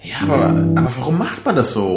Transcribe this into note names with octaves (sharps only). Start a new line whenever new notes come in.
G2
E3
G2
E3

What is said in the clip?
Ja, aber, aber warum macht man das so?